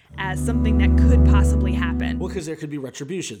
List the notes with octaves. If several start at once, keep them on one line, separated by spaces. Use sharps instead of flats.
D2 E3 B3